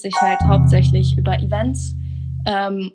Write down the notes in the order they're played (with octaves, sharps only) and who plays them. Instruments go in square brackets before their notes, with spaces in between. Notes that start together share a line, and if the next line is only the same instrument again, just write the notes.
[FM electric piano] F#5 G5 A#5 C#6
E2 C3